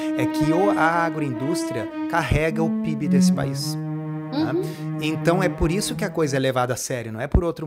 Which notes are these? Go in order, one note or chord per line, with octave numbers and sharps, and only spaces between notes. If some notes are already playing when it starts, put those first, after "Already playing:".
Already playing: D#4
E4
D#4
A3
F#3
C#3
D#3
D#3
E3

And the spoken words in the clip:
É que a agroindústria carrega o PIB desse país. Tá? Uhum. Então é por isso que a coisa é levada a sério, não é por outro